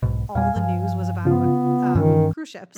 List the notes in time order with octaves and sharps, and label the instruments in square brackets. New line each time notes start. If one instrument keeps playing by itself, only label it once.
[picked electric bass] B1 G#2 B2
[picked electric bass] E2 A#2 G3 [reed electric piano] F5 G#5
[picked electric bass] G2 F3
[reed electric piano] C#3 F4 [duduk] B3
[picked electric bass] G2 E3 C#4 [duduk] D#3